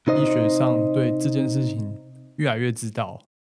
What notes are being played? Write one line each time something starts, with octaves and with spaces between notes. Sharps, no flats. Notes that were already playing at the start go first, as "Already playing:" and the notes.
C3 D#4 C5 D#5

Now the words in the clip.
医学上对这件事情越来越知道，